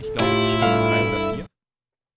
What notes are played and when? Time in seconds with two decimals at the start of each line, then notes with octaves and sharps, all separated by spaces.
0.01 A4
0.20 A2 E4 F4 G4 E5
0.62 G2 A4 F5